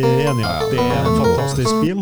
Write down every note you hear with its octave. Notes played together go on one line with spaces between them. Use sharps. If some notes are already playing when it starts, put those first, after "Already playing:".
A#3
C6
F5
A4
B3
C#3
A3
A#4
C#3
D#6
A3